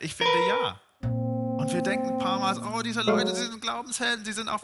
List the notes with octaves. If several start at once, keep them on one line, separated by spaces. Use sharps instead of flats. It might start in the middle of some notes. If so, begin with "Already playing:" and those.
A#4 B4
A#2 C4
F#3 G#3 A3 F5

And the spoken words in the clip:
Ich finde ja. Und wir denken ein paar Mal, oh, diese Leute, sie sind Glaubenshelden, sie sind auf